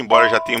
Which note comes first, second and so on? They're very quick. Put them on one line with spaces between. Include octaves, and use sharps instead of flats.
E5 C6 B5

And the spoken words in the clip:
embora já tenham